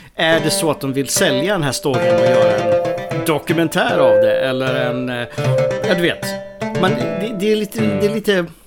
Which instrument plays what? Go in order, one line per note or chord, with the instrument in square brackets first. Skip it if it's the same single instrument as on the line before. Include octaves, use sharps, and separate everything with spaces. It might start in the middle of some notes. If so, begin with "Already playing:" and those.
[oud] A3
G3
G3
F3
G3
F3
G3
F3
G3
F3
G3
F3
F3
E3
G3
E3
D3
F3
D3
D3
C3
D3
G3
G3
G3
A3
D3
D3
E3
D3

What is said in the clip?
Är det så att de vill sälja den här storyn och göra en dokumentär av det? Eller en... Eh, ja, du vet. Man, det, det, är lite, mm. det är lite...